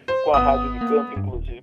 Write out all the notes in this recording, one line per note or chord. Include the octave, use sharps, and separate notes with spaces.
C5
G#1 B3 D#6
A#3
G2
D#1